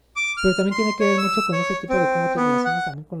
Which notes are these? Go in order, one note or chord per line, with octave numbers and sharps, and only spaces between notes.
D6
F6
C6
C#5
E6
C#5
C4
B3
F#5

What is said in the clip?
pero también tiene que ver mucho con ese tipo de cómo te relacionas también con